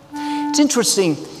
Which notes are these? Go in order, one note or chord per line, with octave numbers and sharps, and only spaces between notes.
D4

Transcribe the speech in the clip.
It's interesting,